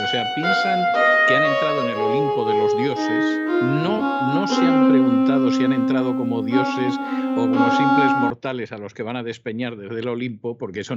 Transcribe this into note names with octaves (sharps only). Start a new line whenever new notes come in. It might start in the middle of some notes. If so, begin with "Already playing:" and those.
Already playing: F#5
F5
D#5
C#5
G#4
G#4
D#4
F4
C#4
C4
C4
C#4
C4
C#4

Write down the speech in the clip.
O sea, piensan que han entrado en el Olimpo de los dioses. No, no se han preguntado si han entrado como dioses o como simples mortales a los que van a despeñar desde el Olimpo, porque eso